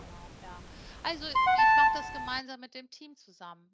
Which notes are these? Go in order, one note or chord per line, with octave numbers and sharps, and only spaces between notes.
C6
F#5
A5